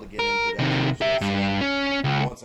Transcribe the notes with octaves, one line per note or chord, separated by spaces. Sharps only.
A#4
C3 D#3
G4 E5
G2
C#4
C#2